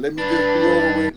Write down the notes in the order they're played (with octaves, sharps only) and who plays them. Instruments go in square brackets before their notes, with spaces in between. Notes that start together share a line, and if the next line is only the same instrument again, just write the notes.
[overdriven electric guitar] G2 D4 [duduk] B4